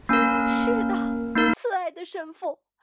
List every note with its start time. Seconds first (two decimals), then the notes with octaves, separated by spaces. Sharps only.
0.09 A#3 C#4 A#4
1.35 A#3 D#4 A#4